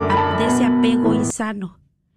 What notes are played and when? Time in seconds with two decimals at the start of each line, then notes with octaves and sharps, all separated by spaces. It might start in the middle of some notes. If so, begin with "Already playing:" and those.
Already playing: F#2 D3 A3 D6
0.10 B5
0.17 A5
0.46 B2 B3 B5
1.03 A2 E3 B3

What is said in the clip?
de ese apego insano.